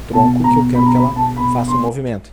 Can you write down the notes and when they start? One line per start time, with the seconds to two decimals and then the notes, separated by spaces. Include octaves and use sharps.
0.13 B2 A5
0.44 B2 A#5
0.74 B2 B5
0.86 A#5
0.95 B5
1.06 B2
1.16 A5
1.37 B2 B5
1.68 B2 C6